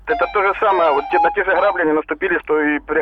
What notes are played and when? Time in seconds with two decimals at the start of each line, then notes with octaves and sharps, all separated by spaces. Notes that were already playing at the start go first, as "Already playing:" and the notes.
0.11 F5
0.22 G5
0.70 D#5
0.84 F5
0.98 G5
1.11 G#5
1.56 G5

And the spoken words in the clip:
Это то же самое, вот те, на те же грабли не наступили, что и при